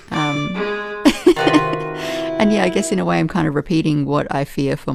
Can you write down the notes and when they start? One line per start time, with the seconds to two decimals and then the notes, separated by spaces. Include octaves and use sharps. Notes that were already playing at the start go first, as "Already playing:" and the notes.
0.12 D5
0.54 G#3
1.36 C3 D#3 F4 F#4 B4
1.99 E4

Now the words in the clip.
Um, and yeah, I guess in a way, I'm kind of repeating what I fear for